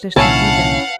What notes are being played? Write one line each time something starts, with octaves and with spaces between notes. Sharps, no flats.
C2 A#2 D3 C#4 E4 F5 F#5 A5